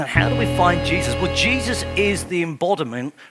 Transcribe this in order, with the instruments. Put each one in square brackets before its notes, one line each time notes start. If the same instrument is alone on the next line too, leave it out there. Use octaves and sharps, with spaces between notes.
[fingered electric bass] E1 B2 D4 [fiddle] G#4 C#5